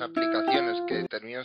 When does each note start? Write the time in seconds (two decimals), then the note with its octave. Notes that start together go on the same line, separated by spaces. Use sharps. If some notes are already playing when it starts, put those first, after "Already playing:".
Already playing: E3
0.16 E4
0.48 G4
0.54 F4
0.90 F3 C4 G4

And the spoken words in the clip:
aplicaciones que terminan